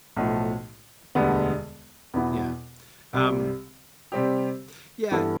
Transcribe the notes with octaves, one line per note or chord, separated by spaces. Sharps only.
B1 A2 F3 A3
E1 D2 D3 G3 B3
E2 B2 B3 E4
C2 C3 G3
C3 G3 C4 G4
G2 E3 B3 E4 A4